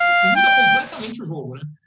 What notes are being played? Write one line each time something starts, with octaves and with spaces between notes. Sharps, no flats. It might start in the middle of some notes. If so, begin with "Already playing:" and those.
Already playing: F5
G5